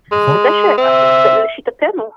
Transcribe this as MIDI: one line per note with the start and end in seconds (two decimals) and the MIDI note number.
0.12 0.76 56
0.78 1.39 60
0.78 1.52 76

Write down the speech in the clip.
נכון. וזה שלשיטתנו,